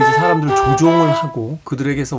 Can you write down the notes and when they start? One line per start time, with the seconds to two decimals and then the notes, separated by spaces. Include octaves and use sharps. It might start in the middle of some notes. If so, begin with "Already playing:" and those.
Already playing: A4
0.49 G4
0.86 E4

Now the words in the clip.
이제 사람들 조종을 하고 그들에게서